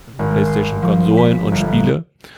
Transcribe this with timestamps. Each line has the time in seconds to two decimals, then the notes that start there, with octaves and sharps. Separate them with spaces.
0.19 G#1
0.47 C6
0.82 F3
1.17 B6
1.52 G1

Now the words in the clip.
PlayStation Konsolen und Spiele.